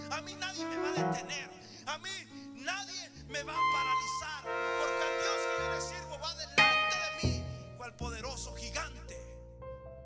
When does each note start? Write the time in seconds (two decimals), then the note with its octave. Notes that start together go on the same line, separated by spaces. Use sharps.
0.57 E4
0.77 F#4
0.97 E3 F#3 A#4 F5 F#5
3.56 C6
4.46 F4 A#4 C5 E5
6.58 D#5 G#5 A#6 C7
7.23 B1 E2 B2
8.01 C#2